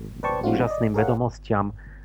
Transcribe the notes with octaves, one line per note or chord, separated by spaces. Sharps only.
B4 C5 D5 G5 A5 C#6
F3 G#3 C4 D4 F4 F#4
D5 D#5
G#4 A#4 C#5 F5 F#5